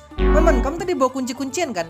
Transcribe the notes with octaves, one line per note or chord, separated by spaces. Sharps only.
G1 G3 C#4 F#4